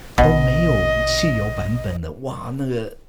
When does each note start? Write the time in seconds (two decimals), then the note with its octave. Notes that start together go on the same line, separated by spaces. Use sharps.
0.18 A#1 B2 D3 D#5